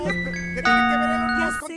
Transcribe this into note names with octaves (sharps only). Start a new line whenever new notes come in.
F3 B6
G#6 C#7
A#3 F#5 D#6 A#6 F7
F#6